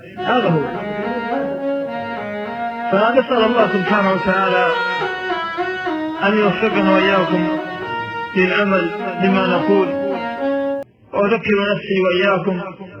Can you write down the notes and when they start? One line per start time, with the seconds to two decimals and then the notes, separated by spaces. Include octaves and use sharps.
0.18 F#4
0.46 A#3
0.75 G#3
1.03 A#3
1.32 C#4
1.60 C#4
1.89 A#3
2.17 G#3
2.45 A#3
3.31 B3
3.59 F#4
3.87 A#4
4.16 A#4
4.45 B4
4.72 A#4
5.01 F#4
5.30 E4
5.58 F#4
5.87 D#4
6.15 E4
6.43 F#4
6.72 D#4
7.00 E4
7.29 D#4
7.57 F#4
7.85 A#4
8.42 G#4
8.70 G#4
8.99 A#3
9.27 B3
9.56 D#4
9.84 C#4
10.12 A#3
10.41 C#4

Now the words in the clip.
هذا هو. فنسأل الله سبحانه وتعالى أن يوفقنا وإياكم للعمل بما نقول. وأذكر نفسي وإياكم